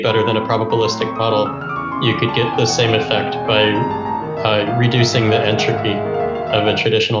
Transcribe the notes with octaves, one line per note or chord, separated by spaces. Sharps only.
F#3 B5
A2
C4
A3
F#3 A#5
A2 C6
C4 C#6
A3 D#6
C#3 D#6
E2 E6
E2 F6
D6
E3 C#6
C#3 C6
E2
D6
E2
A5
E3 G#5
G#5
B2 G5
E2 F#5
C4 F5
G#3 F#5
B2 G5
E2
G#5
C4
A#5
G#3
G2 A#5
A1 A5
A1 A#5
D#3
G2 E5
A1
A1 F5
D#3
G#2 E5
A1 E5
G#3 F5
D#3
G#2 F#5
F5
A1 E5
G#3 F5
D#3
F5
D#2 E5
E1 F5
E5
F#3 F5
D#3 F#5